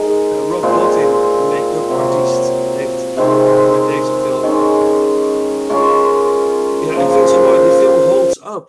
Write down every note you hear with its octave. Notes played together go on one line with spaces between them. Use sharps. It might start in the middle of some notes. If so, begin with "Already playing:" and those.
Already playing: G#3 D#4 A#4
A#2 G#3 C4 F4
C3 F#3 A#3
C3 D#3 G#3 C4
D#3 G#3 C#4
G#3 C#4 F4 A#4
C#3 F3 A#3